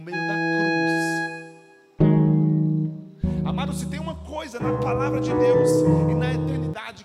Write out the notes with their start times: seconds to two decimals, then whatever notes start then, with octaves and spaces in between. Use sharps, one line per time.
0.12 E3 G#5
2.00 D#3 F#3 G#3
3.23 D#2 F#3
4.60 C#2 B2 G3 D#4 C6
5.27 B3 D4 D#4 F#4 G#4 B4
5.52 D#1 A4 A6 B6
5.84 F2 D#3